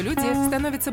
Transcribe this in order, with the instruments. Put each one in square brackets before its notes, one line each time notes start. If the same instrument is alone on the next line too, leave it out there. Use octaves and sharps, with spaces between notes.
[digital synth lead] C#4